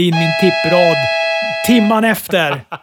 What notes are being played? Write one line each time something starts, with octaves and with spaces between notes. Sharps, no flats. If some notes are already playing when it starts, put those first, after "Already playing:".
E5 G#5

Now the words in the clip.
in min tipprad timman efter